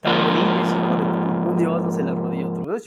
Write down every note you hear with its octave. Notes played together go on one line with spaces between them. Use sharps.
G#2 F3 A#3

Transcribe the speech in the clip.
te arrodilles, hijo de, porque un Dios no se le arrodilla a otro Dios.